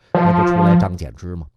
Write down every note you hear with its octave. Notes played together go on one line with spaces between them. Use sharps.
F3